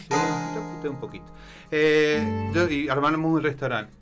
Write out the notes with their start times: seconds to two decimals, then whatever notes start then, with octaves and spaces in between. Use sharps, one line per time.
0.11 E3 G#3 D4 G#4 A#4 C5 F#5 A5
2.13 G2 A3 A4